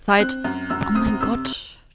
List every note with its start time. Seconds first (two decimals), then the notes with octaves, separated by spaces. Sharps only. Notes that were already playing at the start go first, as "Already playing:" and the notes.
0.20 C4 F#6
0.44 F#2
0.70 F#2 E6
0.95 C4 D#6
1.21 C3 E6